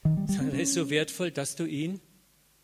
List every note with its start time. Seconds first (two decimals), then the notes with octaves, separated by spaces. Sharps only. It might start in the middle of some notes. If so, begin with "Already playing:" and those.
0.05 D#3
0.17 G3
0.29 G3
0.41 C4
0.53 C#4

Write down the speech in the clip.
sondern er ist so wertvoll, dass du ihn